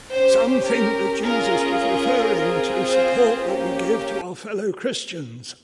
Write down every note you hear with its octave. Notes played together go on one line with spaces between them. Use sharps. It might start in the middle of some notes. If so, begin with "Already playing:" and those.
C#4 G4 C5
A#4
C#4 F4 G#4 A#4
A#4
C4 F4 G#4
C5
A#3 C#4 G4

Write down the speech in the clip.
Some think that Jesus was referring to support that we give to our fellow Christians.